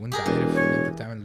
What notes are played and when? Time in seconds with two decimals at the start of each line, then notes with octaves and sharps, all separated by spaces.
0.12 G4 G#4 A#4
0.26 E1 E3
0.55 C#5